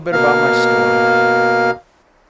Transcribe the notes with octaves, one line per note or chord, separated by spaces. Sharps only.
B2 A#3 F5